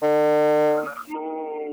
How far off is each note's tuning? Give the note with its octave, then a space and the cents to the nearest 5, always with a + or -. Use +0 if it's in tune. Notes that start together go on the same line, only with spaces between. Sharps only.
D3 +45